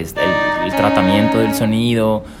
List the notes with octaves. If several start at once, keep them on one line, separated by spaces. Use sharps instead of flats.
D#4 D5
C#4 D#4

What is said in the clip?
Es el, el, tratamiento del sonido,